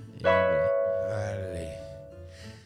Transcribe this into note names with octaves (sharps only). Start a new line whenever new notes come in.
B4 C#5 E5 B5 C#6